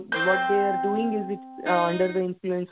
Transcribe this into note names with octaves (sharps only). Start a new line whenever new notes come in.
C4 C5 G6
D#4